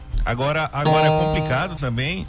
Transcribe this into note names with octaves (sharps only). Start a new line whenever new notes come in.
D#3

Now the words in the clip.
Agora, agora é complicado também